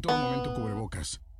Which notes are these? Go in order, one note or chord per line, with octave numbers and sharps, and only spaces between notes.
B3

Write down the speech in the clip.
todo momento cubrebocas.